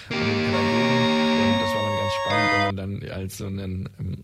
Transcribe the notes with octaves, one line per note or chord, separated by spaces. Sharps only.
A#3 G4
C#5 A#5
D#4 B4 D#5 F5